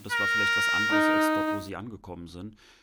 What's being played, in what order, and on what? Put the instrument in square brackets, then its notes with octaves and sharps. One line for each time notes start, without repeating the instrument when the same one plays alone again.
[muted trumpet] A#4
[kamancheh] D#4